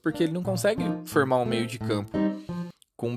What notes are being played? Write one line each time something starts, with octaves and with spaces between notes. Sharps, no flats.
A#3 D4
A#2
F3 A#3 D#4
A2
A3 C4
A2
G3 C4 D#4
F3